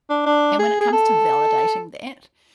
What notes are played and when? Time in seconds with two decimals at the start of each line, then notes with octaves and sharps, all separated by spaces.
0.10 D4
0.26 D4
0.59 G#4
0.81 G#4
0.93 A4